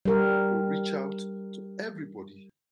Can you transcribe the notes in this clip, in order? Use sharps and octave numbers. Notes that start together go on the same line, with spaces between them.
G3 A#4